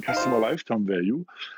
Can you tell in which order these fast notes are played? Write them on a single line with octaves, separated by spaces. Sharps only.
F5 D#4 C5 F4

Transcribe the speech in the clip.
Customer Lifetime Value.